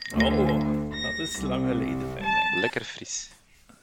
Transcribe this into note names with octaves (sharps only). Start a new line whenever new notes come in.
D2
A#6
C2
A5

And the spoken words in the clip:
Oh, dat is lang geleden bij mij. Lekker fris.